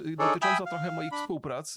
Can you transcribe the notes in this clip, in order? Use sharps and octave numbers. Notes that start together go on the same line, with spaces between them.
D4 D#4 G#4 A4 C#5 D5
E5 G5 G#5 B5 D#6 E6
F5
D4 B5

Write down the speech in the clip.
y, dotycząca trochę moich współprac,